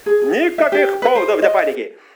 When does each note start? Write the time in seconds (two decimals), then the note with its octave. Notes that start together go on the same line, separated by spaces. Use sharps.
0.06 G#4
0.22 G#4
0.58 E5
0.72 G4
1.02 B4
1.15 C5
1.42 D#5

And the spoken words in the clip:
Никаких поводов для паники.